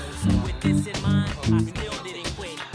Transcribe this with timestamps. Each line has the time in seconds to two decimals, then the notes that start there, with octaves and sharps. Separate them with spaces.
0.22 G2 F#3 A3 D4
0.64 G2 D3 G3 D4
1.04 G2 D3 G3 D4
1.46 A2 E3 A3 E4